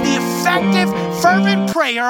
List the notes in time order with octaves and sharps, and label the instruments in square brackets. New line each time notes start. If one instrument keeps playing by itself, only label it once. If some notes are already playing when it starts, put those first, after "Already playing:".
Already playing: [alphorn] F3 [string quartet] A#3 C#4
[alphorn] D#3 [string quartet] G3
[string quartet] F3
[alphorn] C3 [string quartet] G3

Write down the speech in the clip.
"The effective fervent prayer